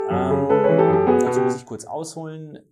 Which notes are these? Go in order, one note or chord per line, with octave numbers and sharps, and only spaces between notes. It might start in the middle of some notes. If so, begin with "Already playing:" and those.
Already playing: G4 A4
F#2
C#3
G#3 A4 B4
E3 B4 C#5
G4 A4
F#2
G4 A4
B3 F#4 G#4
B2
G4